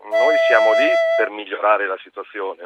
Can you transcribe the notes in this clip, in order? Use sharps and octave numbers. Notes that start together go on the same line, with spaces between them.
E5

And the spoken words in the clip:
noi siamo lì per migliorare la situazione.